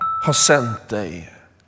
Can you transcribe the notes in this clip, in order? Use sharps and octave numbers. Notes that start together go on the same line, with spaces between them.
E6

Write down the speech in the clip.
har sänt dig.